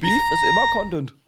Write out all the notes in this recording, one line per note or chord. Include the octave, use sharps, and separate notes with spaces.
A#5